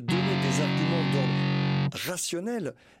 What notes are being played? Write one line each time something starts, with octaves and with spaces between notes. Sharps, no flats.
C#3 F#3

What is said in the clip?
donner des arguments d'ordre rationnel,